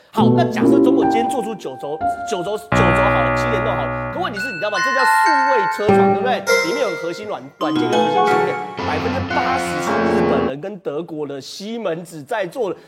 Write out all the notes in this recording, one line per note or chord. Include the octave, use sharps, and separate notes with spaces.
B2 A3
A#3 C#4 E4 F4 G4
G5
F5
B1
F#6 E7
C6 F#6 A6 A#6 C7
A5 F6 F#6 A#6
G6 C#7
G3
A#4 C5 E5 C6
D#4 C6
B2 F4
A3 B4 F5 G#5
G#4 F#5 C#6
D3 F#3 F6 B6 C#7
F#2 C4 A4 B5
C4 F4 F#5
A#2 C#3 A3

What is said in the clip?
好，那假设中国今天做出九轴九轴九轴好了，七联动好了，可问题是你知道吗？这叫数位车床，对不对？里面有个核心软软件跟核心晶片，百分之八十是日本人跟德国的西门子在做的。